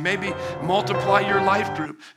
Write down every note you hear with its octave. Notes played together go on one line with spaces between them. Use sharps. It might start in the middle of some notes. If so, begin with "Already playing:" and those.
Already playing: D3
F#2
F#2 C5
G1
B2
C2
F2 C5
F#1 G4
G#2 G4
G#1
D3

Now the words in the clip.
Maybe multiply your life group,